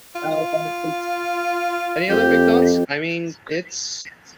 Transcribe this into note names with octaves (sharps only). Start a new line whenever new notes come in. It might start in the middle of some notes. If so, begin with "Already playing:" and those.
F4
F2 G4